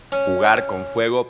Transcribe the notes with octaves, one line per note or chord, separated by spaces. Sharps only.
C#4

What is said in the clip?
jugar con fuego?